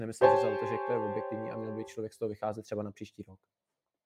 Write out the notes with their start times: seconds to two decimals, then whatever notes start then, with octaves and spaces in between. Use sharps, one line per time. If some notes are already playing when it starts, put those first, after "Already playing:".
0.21 G4 C5 C#5 G#5 A5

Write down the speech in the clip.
nemyslím, že za letošek to je objektivní a měl by člověk z toho vycházet třeba na příští rok.